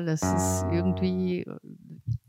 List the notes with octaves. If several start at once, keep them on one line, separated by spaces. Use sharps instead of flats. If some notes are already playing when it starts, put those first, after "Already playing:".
F#2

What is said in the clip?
Das ist irgendwie,